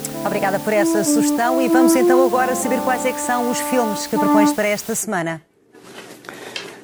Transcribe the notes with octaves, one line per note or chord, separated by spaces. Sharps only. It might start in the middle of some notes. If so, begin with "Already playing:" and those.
Already playing: D3 A3 C4
E4
D4
E4
D4
E4
E4
F4
A2 G3 C4 F4
D4
D4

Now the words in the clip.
Obrigada por essa sugestão e vamos então agora saber quais é são os filmes que propões para esta semana.